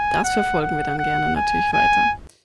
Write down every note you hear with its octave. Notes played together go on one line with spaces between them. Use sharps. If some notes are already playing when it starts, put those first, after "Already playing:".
Already playing: G#5
F#5
F#5
F#5
G#5
G#5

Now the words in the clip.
Das verfolgen wir dann gerne natürlich weiter.